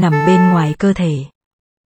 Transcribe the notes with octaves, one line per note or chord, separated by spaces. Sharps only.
A4